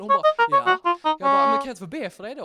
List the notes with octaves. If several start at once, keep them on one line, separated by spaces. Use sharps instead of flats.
C#5
D#5
A#4
C#5
F#4
F4
D#4
C#4